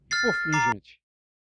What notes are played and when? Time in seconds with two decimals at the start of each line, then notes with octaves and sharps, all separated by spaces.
0.11 F6 A6 C7
0.53 A#5 D6 A6 C7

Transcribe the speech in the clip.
E por fim, gente,